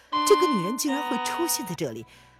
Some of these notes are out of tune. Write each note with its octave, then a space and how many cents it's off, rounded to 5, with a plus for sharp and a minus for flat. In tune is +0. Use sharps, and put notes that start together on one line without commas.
D4 +25 C6 +0
B3 +15 A#5 +0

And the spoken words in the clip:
这个女人竟然会出现在这里。